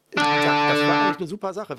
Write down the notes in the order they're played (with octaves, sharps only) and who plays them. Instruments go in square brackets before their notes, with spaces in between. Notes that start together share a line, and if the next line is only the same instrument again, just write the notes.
[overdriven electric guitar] D4 A4